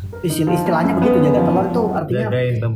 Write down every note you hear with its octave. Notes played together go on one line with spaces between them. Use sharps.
A#4
D#4
F3
A#3
F#2
B3
F#2
F3
F2
F#3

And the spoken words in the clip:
Istil istilahnya begitu jaga telur itu artinya Jagain tempat.